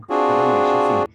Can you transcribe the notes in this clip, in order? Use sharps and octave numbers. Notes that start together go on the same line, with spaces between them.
C4 D4 F4 F#4 G#4